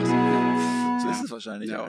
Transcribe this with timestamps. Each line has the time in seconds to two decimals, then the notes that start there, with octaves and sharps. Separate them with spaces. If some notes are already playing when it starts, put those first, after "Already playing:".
Already playing: B2 F#3 E4 G#4
0.08 B3